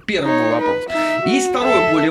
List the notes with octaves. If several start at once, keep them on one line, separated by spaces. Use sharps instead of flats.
D#4 C#5
B4
D#4 E5
F#4
A4 E5